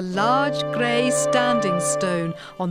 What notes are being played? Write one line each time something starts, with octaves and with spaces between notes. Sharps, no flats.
D3 C4 A4 C5 D5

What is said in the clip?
large grey standing stone on